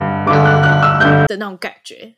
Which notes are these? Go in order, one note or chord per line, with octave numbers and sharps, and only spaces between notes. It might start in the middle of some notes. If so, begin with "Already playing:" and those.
Already playing: G2 D3
G2 D3 D6
F#6
F#6
E6
G2 D3 G6